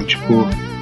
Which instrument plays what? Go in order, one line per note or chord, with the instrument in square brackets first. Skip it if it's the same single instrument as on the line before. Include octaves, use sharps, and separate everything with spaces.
[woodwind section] G3